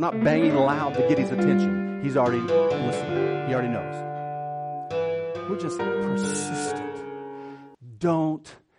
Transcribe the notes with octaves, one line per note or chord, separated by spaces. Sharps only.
A3
A#3
C#4
D4
C#3 E4
D3
E3
G3
F4
F3
E3
D3
D3
F4
G4
E3
F3
G3 A#4
D3
C#3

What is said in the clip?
not banging loud to get his attention. He's already listening, he already knows. We're just persistent. Don't